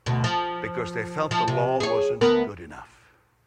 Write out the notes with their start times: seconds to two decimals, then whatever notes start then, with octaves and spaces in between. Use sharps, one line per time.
0.06 D2 B2
0.24 F3
1.31 F3
1.48 C3
1.80 G#4 C#5
2.21 D2 B3 A#4